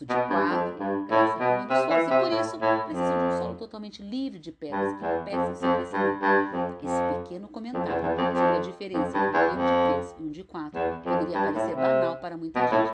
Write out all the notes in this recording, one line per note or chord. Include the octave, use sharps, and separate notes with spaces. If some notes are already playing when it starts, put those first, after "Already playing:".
B2
G2
F2
G2
A2
B2
C3
E3
C3
A2
A2
F2
G2
E2
F2
F2
G2
G2
F2
F2
F2
E2
E2
F2
F2
F2
G2
E2
F2
E2
F2
G2
A2
C3
B2
A2